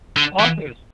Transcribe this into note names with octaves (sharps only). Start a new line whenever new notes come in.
D3
E3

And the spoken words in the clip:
authors.